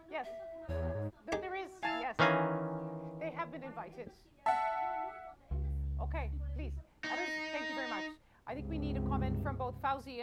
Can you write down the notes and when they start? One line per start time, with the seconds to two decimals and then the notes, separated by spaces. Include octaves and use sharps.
0.24 E5
0.69 E2 C#5
0.95 G#2
1.32 D#4 G4 G#4
1.83 E4 F5 G#5 A5
2.19 D#3 E3 C#4 F5 G#5 A#5
4.46 E5 F#5 A5
5.51 C#2
7.04 D#4
8.48 C#2 G2 C3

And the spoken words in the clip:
Yes, there, there is yes. They have been invited. Okay, please. Adders, thank you very much. I think we need a comment from both Fawzi